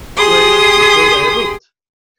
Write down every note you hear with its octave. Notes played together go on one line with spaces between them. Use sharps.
G4 G#4 C6 D#6